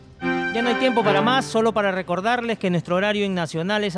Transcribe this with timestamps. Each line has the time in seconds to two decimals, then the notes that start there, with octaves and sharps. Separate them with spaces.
0.21 F3 C4 G5
0.62 G3 C4
1.02 D3 G3 D4